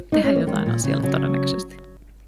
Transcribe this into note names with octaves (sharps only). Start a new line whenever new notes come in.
D#4
C#4
A#3
D#3 G#3
A#2
C#3
C#3 F#3